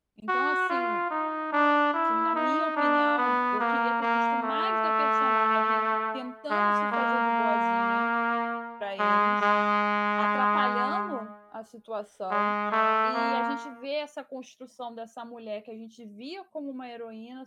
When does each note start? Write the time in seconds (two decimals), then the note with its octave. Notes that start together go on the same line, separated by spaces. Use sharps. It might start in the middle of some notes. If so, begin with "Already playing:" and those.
0.28 F#4
0.69 F4
1.11 D#4
1.52 D4
1.94 E4
2.35 D#4
2.76 D4
3.18 B3
3.60 A#3
4.02 A#3
4.42 A3
6.50 G#3
6.92 A#3
8.99 G#3
9.41 G#3
12.31 G#3
12.72 A3
13.14 A#3